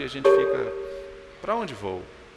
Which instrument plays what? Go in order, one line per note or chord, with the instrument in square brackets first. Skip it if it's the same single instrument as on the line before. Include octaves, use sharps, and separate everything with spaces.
[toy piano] G4 A4 A#4 C#5 A5